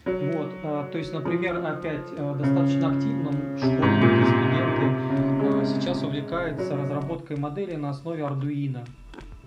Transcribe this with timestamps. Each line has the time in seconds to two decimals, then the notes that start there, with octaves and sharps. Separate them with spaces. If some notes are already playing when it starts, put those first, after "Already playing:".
0.06 F#3
1.25 F3
2.43 C#3
3.62 C3
3.82 G#2
4.01 A#2
4.21 C3
4.81 C3
5.10 C#3
5.39 G#3
6.58 F#3